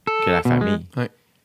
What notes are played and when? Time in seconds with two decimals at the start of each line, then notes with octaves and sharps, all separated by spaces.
0.07 A4
0.45 B2
0.61 G#3